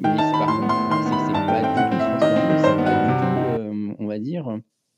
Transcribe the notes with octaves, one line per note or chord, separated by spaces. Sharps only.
D#3 G5
D#4 A5
D#3 B5
A2 C6
B3
C6
A2
D#3 C6
B3
B5
D#3
G2 A5
A3 G5
C4 G5
A2 F#5
C4
E5
A2
D#3 D#5
C4
D#3
G2 C5
B3
F#4
G2
C3
C4
D#4